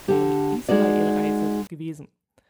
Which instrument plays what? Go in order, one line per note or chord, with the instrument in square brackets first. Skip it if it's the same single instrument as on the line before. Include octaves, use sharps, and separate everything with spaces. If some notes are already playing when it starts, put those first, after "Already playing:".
[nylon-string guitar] D3 G4
G#3 D#4 F#4 D5